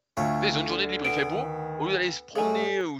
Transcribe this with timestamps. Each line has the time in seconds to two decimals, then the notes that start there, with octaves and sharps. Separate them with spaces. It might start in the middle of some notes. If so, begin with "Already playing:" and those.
0.17 D2 A3 F4 C#5
0.65 D3
1.05 B3 D7
1.30 D#3
2.35 F#2 G#3 A3 A4 G#5